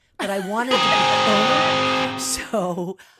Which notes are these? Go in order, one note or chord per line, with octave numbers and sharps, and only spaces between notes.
C4 G#4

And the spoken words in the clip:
but I wanted to be home. So